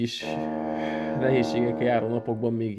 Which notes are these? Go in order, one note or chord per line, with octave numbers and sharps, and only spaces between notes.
D#2 A2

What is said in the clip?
is nehézségekkel járó napokban még